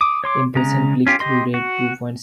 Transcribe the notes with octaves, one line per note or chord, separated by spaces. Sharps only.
D6 D#6
C#5 C6 D6
C#3 G#3 A#5
C#4 F4 G4
G4 D#5 C6
F#4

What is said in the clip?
impression click through rate two point